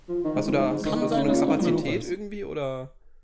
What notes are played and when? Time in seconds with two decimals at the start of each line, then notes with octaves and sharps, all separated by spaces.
0.09 F3
0.24 D#3
0.35 G#2
0.47 F2
0.58 G#2
0.70 G#2
0.85 D#3
1.01 D#3
1.16 C#3
1.28 C#3
1.31 A#2
1.47 G#2
1.62 A#2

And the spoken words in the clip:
Hast du da, hast du da sein, so eine Kapazität irgendwie oder?